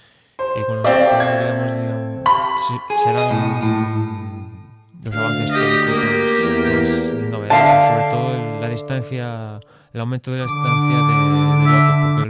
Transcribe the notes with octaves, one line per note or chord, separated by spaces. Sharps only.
C5
C4 A4 D5 E5 F5 G5
G#6
B5
G#4
D#5
A2
A2
D2 F5
G4 D#5
A#3 G4
E2
D3 E5 F5 A5
D3 D6
E5